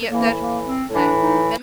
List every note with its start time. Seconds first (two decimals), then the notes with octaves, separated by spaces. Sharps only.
0.09 A2 E3 A#3
0.37 A#3
0.63 C4
0.90 A2 E3 D4
1.17 D#4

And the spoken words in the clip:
jag, på... där, nej. Men